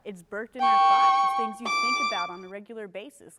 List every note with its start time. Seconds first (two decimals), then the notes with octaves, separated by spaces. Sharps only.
0.60 G5 C#6
1.66 D6